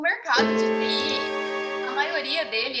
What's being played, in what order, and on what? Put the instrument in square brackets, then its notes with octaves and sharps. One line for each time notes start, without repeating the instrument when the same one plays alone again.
[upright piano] A3 A4 C5 [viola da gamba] D#4 G4 C#5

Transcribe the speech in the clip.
mercado de TI, a maioria dele